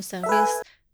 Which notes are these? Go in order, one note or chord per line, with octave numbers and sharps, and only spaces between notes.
A4 B4 E5 G#5